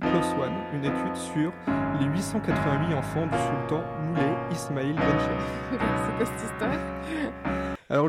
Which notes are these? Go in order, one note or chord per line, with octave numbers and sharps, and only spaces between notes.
F2 F3 B3 D#4
F2 F3 B3 D#4
G#1 F#2 C#3 G#3
G#1 F#2 C#3 G#3
B2 A#3 C#4 F4
B2 A#3 C#4 F4
C#2 B2 F#3 B3 D#4
C#2 B2 F#3 B3 D#4
C#2 C#3 F#3
C#2 C#3 F#3